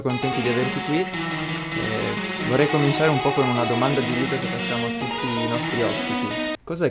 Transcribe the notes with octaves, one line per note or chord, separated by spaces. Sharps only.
G#4
F#4
A#3
G#3
F#3
E3
D#3
E3
E3
F#3
G#3
F#3
F#3
D#3
D#3
G#4
F#4
E4
D#4
F#4
G#4
F#4
G#4
F#4
G#4
E4
F#4
E4
D#4
B3
D#3
E3
F#3
F#3
A#3
G#4
A#4
B4
A#4
D#4
D#3
E3
F#3
E4
C#4
B3
D#4